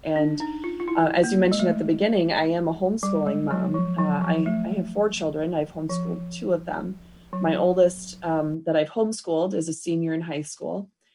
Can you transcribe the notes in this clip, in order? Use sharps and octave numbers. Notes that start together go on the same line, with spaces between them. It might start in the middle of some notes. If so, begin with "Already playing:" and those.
D4
D#4
F4
F4
E4
A#3
G#3
A3
G3
G#3
F#3
F3
F#3
F3
A3
F3
F#3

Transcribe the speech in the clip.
And uh, as you mentioned at the beginning, I am a homeschooling mom. Uh, I, I have four children. I've homeschooled two of them. My oldest um, that I've homeschooled is a senior in high school,